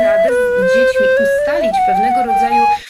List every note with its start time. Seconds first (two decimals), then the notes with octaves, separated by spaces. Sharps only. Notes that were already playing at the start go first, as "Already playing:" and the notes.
Already playing: E5
0.29 B4
0.62 C5
0.94 C5
1.17 C#5
1.39 D5
1.61 E5
1.73 G5
1.78 F#5
1.95 G5
2.11 F#5
2.27 G5
2.50 G#5